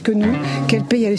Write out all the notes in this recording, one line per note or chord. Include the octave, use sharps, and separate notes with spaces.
F#2
D3
C#3